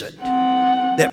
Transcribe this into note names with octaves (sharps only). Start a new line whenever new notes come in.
C4 F#5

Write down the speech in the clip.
it that